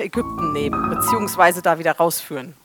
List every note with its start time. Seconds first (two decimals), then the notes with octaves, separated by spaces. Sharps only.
0.14 A1 C#6
0.37 A2 F#3 D6
0.61 A1
0.73 D#6
0.84 A2 F#3 D#6
0.96 E6
1.08 B5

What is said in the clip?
Ägypten nehmen, beziehungsweise da wieder rausführen.